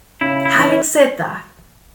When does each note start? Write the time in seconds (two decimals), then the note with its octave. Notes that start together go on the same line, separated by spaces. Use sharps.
0.21 C#3 E4
0.45 E4
0.58 E3 C#4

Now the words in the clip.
having said that,